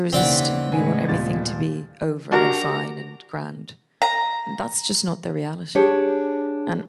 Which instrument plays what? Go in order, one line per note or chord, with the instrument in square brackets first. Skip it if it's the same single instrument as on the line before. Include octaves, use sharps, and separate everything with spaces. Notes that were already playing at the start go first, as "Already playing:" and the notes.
[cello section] D#2 E3 [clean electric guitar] C#3 [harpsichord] C4 D5 F#5
[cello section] A2 G#3 B3 [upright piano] G#5
[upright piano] D#1 A#2 A6
[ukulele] D4 F#4 A#4 [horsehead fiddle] G4 A#5
[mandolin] A#5
[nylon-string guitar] D4 G4 G#4 C#5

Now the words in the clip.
resistant. We want everything to be over and fine and grand. And that's just not the reality. And,